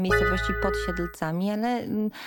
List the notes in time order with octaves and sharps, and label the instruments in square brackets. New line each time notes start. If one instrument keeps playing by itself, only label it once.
[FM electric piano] A1 G#4 D#6 F#6 A6 B6